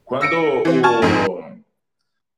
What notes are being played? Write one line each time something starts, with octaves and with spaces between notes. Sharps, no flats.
E6 A#6 C#7 D7
E3 C4
G#5 A5 C#6 F6 G#6
A#1 F2 G#2